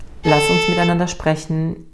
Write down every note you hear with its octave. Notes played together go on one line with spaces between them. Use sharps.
A4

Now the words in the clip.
lass uns miteinander sprechen.